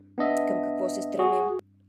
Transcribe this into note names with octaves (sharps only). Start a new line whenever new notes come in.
B3 D4 D#5 E5
F#4 G#4